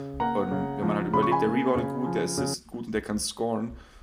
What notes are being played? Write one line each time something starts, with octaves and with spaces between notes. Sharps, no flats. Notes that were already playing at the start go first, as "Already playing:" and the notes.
Already playing: C#3
A#3 F#5 A#5
C#3
F3
C#3 B5
C#6
G#5 B5
A#3
C#3
F3
C#3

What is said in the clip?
Und wenn man halt überlegt, der reboundet gut, der assistet gut und der kann scoren.